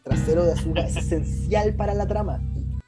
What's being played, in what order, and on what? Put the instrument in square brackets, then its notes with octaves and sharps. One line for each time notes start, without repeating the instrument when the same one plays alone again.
[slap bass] F#1 C2 G#2 D#3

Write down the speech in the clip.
trasero de Azula es esencial para la trama.